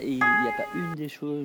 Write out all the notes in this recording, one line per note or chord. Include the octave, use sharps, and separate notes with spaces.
G#4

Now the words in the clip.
Et il n'y a pas une des choses.